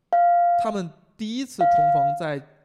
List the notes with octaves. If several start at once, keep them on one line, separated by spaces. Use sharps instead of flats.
F5
F5